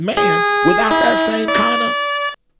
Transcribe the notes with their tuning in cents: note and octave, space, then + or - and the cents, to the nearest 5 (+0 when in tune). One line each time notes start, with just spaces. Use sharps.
G#4 -20
E4 -35
D5 -30